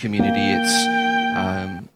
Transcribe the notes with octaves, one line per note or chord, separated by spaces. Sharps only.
A#3 G5